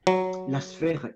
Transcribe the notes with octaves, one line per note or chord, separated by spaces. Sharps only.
F#3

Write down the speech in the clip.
La sphère